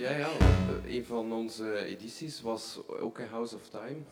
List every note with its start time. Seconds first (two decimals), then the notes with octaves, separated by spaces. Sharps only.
0.41 B1 F#2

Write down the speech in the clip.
Ja, ja, een van onze edities was ook in House of Time.